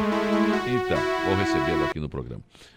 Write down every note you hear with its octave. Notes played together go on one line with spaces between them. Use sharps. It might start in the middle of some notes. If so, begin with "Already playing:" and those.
Already playing: G#3 A3
E4
E4
F#4
E4